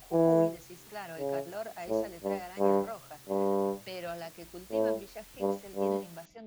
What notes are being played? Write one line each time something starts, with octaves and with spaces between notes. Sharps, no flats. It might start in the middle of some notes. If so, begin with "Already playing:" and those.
E3
C#3
A2
G2
G2
G2
A2
G2
G2